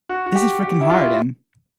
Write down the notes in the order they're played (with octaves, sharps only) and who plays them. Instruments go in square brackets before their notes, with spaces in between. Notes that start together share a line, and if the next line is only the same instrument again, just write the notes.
[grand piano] F#4
F#4
G4
G4
E4
F4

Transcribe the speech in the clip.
this is freaking hard. And